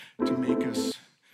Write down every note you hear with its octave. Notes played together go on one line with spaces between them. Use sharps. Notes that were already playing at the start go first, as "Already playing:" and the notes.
A3 C4 E4
A3 C4 E4
A3 C4